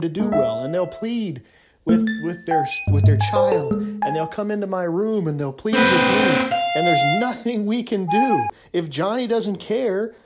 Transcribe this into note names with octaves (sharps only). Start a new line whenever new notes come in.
G#3
E5
A3
A6
G5
D#7
G2
G#2
G#5
C5
A4
G#3
G#5
C4 B4
F5
G#5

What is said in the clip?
to do well, and they'll plead with with their with their child, and they'll come into my room and they'll plead with me, and there's nothing we can do if Johnny doesn't care.